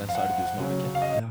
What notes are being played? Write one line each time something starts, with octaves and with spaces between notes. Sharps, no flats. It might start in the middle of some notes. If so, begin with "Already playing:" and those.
Already playing: F2
F5
F#5
C#3 F#3 C#4
F5
D#5